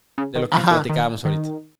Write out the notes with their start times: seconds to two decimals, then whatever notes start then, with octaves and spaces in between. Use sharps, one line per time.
0.18 C#3
0.36 D#3
0.54 F3
0.71 D#3
0.90 D#3
1.25 D#3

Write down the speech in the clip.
De lo que platicábamos ahorita.